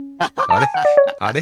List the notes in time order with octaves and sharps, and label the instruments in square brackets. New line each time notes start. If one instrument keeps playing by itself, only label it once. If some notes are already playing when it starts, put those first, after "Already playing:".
Already playing: [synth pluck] C#4
D6
A5
G#5
F#5
D5
C#5